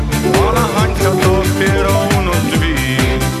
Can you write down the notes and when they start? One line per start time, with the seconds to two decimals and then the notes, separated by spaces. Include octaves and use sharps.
0.25 F#4
0.34 G4
0.44 A#4
0.53 B4
0.62 A#4
0.81 F#4
1.00 G4
1.13 F#4
1.25 F#4
1.70 G4
1.76 A#4
1.95 E5
2.14 F#5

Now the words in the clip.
Pana Hańka to otwierał u nas drzwi.